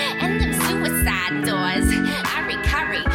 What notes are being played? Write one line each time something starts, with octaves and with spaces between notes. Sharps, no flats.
E2
D3
F#1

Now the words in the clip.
and them suicide doors. I Curry,